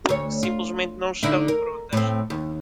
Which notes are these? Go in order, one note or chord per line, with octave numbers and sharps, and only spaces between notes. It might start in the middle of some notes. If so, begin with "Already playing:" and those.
D2 C#5
F4
D3 D#4 E4
A#4
A2 C4
D#2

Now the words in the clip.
porque simplesmente não estão prontas.